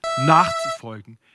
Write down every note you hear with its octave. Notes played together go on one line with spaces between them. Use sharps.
E5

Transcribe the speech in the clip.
nachzufolgen